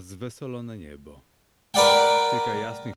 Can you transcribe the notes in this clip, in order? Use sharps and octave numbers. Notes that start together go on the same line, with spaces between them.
A#4 B4 D5 F#5 G5